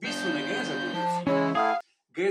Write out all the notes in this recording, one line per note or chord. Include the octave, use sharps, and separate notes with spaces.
B3 D4 G6
F3 A5
C#3 E3 G#3 C#4 E4 C#5
A3 E4 G#4 F5 F#5 D#6 F6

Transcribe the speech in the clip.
bistvu ne gre za goljofijo. Gre